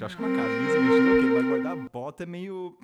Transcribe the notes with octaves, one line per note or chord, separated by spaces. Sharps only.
C4 A#4